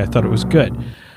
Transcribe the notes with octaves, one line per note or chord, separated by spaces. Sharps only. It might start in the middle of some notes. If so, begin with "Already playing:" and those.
Already playing: C2 A#2
F#3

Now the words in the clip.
I thought it was good.